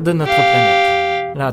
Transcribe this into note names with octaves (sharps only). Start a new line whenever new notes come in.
G4 F5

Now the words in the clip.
de notre planète. La